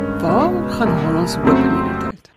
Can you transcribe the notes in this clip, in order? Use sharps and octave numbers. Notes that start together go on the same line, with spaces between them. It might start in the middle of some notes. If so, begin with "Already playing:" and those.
Already playing: G2 D#3 G#3 C#4
C#2 B2 G#3 C#4
C2 A#2 G3 A#3
F2 C#3 F#3 A3 C4